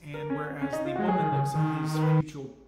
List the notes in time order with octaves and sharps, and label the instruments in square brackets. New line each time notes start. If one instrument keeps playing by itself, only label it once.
[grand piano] A#4
C#4
C#4
D#4
F4
[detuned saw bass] G#3 [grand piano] F#4
[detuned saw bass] F#3 [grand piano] G#4
[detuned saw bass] D#3
C#3
D#3
[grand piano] A#4
B4